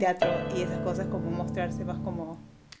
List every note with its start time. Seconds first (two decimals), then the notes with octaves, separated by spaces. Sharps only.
0.22 E2 A2 D3 B4 C5 E5